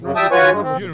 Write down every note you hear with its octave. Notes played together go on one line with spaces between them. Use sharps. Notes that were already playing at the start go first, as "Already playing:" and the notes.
F#2 C#3
G3 E5 G5 A5 D#6
F4 F#4 B4 C#5 G#5 C#6
G2 G#3
C4